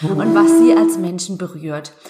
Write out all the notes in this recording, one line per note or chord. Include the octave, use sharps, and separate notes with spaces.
D#3
G3
D3
E4